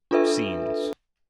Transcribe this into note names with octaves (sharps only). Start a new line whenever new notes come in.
D4 F4 A4 B4 E5